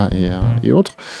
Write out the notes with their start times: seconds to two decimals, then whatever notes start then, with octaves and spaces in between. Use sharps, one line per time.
0.11 F3
0.27 G#2
0.42 A#2